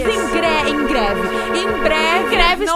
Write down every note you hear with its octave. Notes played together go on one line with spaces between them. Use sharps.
A3 F#4 A#4 C#5